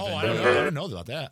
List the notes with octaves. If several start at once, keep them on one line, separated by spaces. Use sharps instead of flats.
A2
A#2
B2
D3